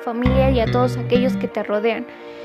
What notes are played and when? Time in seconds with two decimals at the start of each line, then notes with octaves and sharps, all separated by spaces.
0.25 C2
0.66 B2
1.15 G3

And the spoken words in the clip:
familia y a todos aquellos que te rodean.